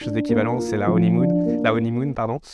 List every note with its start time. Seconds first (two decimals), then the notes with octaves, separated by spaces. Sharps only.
0.01 D4
0.29 A#3
0.58 F4
0.87 F3
1.17 D4
1.46 A#3
1.74 A#3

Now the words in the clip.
chose d'équivalent, c'est la honeymoon, la honeymoon pardon,